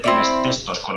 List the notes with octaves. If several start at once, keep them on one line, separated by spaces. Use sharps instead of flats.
C4 E4 D5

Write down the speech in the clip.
tienes textos con